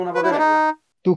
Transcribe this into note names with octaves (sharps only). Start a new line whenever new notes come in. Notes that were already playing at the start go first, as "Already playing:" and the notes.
B4
E4
D4
D#4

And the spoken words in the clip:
una paperella. Tu